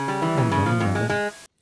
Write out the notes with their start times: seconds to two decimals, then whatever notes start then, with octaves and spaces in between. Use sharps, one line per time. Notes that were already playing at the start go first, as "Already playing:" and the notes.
Already playing: C#3
0.08 G3
0.22 E3
0.37 C#3
0.51 C#3
0.66 F3
0.80 F2
0.95 G#3
1.09 G#3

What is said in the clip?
omgangen med det.